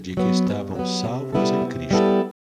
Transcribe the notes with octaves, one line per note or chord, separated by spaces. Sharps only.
F#3 B3
G2
F#3 B3
C3
G3 B3 E4 A4
C3
G3 B3 E4 A4